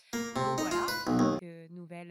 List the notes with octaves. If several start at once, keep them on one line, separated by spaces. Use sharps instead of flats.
A#3
C3
D#4
F4
B4
B1
D#2